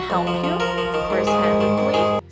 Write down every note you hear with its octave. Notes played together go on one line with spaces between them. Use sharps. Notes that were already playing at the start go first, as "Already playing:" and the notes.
Already playing: F#4
F2
F3
F3
F3 A#4
F3
D#3
G#2
D#3 G#4
G#2
D#3
G#2
D#3 G#4